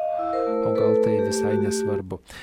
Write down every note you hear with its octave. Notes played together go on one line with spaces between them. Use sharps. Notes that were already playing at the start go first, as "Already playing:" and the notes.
Already playing: D#5 F5
E4
A#4 C5
A3
C5
A3 A4 B4
A3
G4
A3
F#4
A3 G4